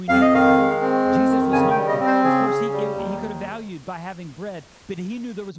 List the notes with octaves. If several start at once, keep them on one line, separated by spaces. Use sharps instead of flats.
F2 F5
D#5
D#3 F5
G#3
C4
F2
D#3
C#3 G#5
G5
G3
D#5
C4
C5
C#3 G#4
C#3
G3
D#2